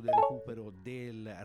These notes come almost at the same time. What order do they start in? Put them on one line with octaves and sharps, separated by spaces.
D#5 G#5 A4 C#5